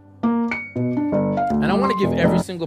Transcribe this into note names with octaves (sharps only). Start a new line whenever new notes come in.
A#3
C#7
B2
D4
G1
F5
D2
G3
C6
E1
F1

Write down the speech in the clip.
And I want to give every single